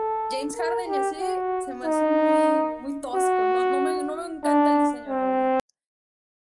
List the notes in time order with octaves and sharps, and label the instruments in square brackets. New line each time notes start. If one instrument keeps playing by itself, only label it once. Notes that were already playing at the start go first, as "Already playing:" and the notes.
Already playing: [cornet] A4
A#4
G4
F#4
D#4
F#4
D4
C4